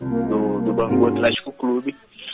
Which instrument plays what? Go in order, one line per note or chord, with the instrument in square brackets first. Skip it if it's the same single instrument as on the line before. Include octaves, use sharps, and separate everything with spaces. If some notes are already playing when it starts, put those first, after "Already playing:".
Already playing: [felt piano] C2 C3 F3
[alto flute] A#3
G#3
A#3
[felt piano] G#2 F#3 A#3 F4 G#4 [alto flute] C4
[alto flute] C#4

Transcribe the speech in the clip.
do, do Bangu Atlético Clube.